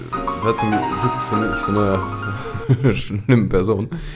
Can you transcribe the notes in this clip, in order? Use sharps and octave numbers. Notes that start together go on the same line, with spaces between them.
C3 F#3 A#3 C#4 D#6
C#6
C6
G#5
C2 C3 D#3 F#5
A#5
D#6
D#6
D#2 D#3 A#3 C#4 D#6
F6
F6
D#6
C#6
A#2 F3 G#3 C4 C6
C#6
D#6
F6